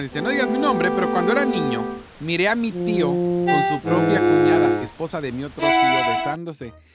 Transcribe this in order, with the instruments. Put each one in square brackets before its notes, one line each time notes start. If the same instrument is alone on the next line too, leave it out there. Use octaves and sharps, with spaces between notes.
[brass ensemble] A3 B3 G4
[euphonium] F3
[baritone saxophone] G4
[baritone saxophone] G#2 [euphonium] E3
[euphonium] F4
[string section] E4 F#5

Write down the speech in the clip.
Dice, no digas mi nombre, pero cuando era niño, miré a mi tío con su propia cuñada, esposa de mi otro tío, besándose.